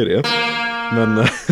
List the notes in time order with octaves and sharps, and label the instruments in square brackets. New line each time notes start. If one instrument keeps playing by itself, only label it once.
[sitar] A#3